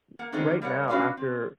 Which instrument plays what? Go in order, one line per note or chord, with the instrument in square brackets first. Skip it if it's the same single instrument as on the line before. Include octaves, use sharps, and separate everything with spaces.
[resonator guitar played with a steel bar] A#3 F#5
D3 D#3 G#3 C4 C#4 D#4
G3 A#3 C#5 F#5
C#4 D4 F#4 B4 F5
C4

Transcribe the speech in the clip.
right now after